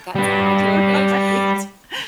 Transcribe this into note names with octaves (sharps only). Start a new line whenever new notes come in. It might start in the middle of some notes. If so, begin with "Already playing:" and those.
G3 B4